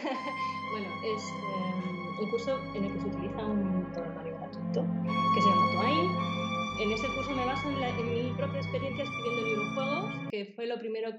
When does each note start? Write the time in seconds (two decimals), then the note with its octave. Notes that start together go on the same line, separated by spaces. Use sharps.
0.13 G2 E3 G#3 C4 C6
0.68 C#6
1.23 C6
1.79 C#6
2.34 G1 G2 E3 G#3 C#4
4.54 G#2 F3 A3 C4
5.09 C#6
6.19 D6
6.74 G#1 G2 E3 G3
7.29 C#6
7.84 D6
8.39 C#6
8.94 C#2 C3 E3 A3 C#4 D6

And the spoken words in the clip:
bueno, es em, un curso en el que se utiliza un programario gratuito que se llama Twine. En ese curso me baso en, mi propia experiencia escribiendo librojuegos, que fue lo primero